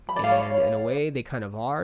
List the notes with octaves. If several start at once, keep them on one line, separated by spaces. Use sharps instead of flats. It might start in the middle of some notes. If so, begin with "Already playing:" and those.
B5
D5
F5
C#5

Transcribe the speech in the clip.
And in a way, they kind of are.